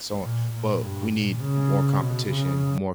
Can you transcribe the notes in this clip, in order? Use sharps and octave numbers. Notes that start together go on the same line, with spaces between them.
A#2
A#2
G2
A#2
C#3
B2
C#3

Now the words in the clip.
and so on. But we need more competition, more